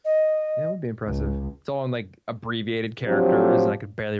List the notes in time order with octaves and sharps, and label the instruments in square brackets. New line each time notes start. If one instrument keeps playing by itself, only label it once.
[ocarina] D#5
[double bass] C#2
[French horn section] F3 F#3 C4 D4 G4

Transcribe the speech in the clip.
Yeah, it would be impressive. It's all in like abbreviated characters, and I could barely